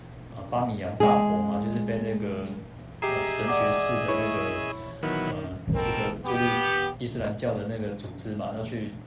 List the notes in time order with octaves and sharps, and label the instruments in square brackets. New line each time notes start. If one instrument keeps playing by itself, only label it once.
[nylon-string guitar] G#3 G#4
[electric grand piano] G4 A#5 [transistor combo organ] G#4 D#5 E5 [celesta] C7
[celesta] D5 F#5 D6
[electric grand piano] E4 C#6 [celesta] C#5
[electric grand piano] D#3 [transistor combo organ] E3 F#3 B3
[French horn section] B2 C4 A4 A#4
B3 G4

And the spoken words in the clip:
呃巴米扬大佛嘛，就是被那个呃神学士的那个呃一个就是伊斯兰教的那个组织嘛，然后去